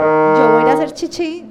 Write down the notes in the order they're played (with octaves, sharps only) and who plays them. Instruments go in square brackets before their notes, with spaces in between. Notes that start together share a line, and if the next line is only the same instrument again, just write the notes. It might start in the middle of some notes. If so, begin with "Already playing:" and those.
Already playing: [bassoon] D#3